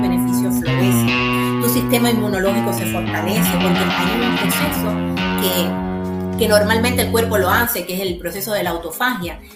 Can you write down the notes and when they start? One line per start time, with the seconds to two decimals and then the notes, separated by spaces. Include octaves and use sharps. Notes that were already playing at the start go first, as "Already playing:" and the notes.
Already playing: B2
0.67 C3
0.81 B2
0.94 A#2
1.07 B2
2.47 A#2
2.77 A2
3.08 G#2
3.36 F2
3.45 F#2
3.53 F2
3.60 F#2
3.68 F2
3.75 F#2
3.83 F2
3.90 F#2
3.97 F2
4.06 F#2
4.14 F2
4.21 F#2
4.28 F2
4.36 F#2
4.44 F2
4.51 F#2
4.59 F2
4.66 F#2
4.75 F2
5.17 F#2